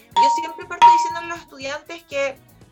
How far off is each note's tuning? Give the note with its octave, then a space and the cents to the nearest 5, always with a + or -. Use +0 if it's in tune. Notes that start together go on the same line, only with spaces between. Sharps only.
A#5 +5
A#5 +25